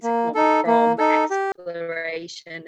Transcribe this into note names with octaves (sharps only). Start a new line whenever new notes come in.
A#3
D#4 A4
A#3
D#4 A4
G4